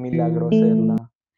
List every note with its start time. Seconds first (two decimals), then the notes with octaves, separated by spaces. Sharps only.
0.13 E3
0.52 A3